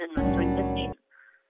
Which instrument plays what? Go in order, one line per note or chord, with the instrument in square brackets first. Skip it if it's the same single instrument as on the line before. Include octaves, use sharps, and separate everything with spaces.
[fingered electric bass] C2 A2 [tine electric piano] D#3 D4 F#5 [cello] F#3 G3 [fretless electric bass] C#4